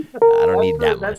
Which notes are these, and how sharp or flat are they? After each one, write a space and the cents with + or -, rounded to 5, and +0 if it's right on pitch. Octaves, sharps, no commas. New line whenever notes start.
A#4 -15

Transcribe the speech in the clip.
I don't need that much.